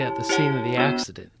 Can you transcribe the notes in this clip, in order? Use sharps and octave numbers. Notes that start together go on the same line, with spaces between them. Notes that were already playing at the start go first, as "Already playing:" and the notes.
Already playing: E4 G4 C#5 A5
E4 G4 C#5 F#5 A5
B3 D4 F#4 C#5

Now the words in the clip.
at the scene of the accident.